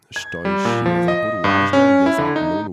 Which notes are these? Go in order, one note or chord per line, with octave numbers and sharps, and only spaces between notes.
G#6
G3
A#2
F3
D#5
G2
C#4
E4
D3
D#4